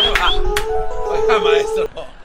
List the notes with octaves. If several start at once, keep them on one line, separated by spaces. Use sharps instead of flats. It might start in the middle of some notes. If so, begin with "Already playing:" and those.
Already playing: G#4
F#4
F#4
G#4
A4
F#5
E5
B4
G#4
A4
G#4
A4
G#4
A4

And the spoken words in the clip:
Oiga, maestro,